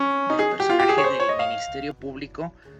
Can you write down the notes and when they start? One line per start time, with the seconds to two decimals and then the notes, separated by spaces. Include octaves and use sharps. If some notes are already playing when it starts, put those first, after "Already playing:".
Already playing: C#4
0.30 D#4
0.39 G#4
0.60 G4
0.70 F4
0.79 G4
0.89 G#4
0.98 C#5
1.04 C5
1.20 C#5
1.29 D#5
1.39 F5